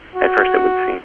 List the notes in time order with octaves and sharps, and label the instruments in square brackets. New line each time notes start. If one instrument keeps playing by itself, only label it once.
[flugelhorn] F#4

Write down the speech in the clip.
at first it would seem.